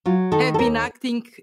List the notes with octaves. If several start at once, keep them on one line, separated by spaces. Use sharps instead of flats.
F#3 F4
D#3 A4
A4
D#2 A#4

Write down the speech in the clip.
have been acting